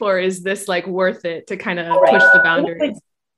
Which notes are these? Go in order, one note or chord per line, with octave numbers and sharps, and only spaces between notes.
B5
C#5
E5
G5
F#6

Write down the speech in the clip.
or is this like worth it to kind of right. push the boundaries?